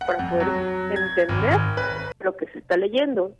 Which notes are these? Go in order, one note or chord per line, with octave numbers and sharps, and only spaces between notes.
F#5
F2
F#3
G#6
G#1
B4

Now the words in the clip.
para poder entender lo que se está leyendo.